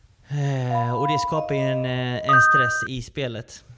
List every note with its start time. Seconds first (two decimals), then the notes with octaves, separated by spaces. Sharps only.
0.71 F5 B5
1.38 D#5
2.29 D#6 G6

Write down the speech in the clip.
Eh, och det skapar ju en, eh, en stress i spelet.